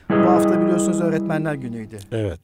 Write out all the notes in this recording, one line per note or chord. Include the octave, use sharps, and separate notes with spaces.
G3 E4 G#4 B4 D#5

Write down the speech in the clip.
bu hafta biliyorsunuz Öğretmenler Günü'ydü. Evet.